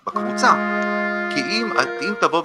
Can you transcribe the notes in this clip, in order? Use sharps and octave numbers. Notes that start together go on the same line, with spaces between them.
G#3 F4
A#4